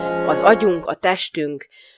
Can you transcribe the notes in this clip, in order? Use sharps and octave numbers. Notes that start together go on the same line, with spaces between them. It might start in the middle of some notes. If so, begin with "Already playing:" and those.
Already playing: F3 G#3 C#4
C#5